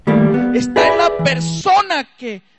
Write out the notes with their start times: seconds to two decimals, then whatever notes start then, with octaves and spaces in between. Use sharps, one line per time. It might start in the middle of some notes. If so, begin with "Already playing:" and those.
0.07 D#3 G3 A3 A#3
0.34 B3
0.76 G#4 B4 D5 E5
1.19 E3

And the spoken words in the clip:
Está en la persona que